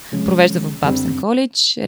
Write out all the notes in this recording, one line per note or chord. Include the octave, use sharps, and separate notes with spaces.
C3 F3 G#3 C#4
F#2 D3 G3 C4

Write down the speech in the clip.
провежда в Babson College.